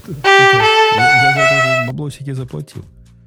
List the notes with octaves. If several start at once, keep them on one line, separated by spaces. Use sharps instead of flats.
G4
A4
F#5
E5